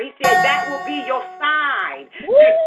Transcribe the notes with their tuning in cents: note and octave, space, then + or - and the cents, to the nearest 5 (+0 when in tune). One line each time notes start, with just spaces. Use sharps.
F#4 +0 F5 +45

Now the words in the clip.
He said, that will be your sign.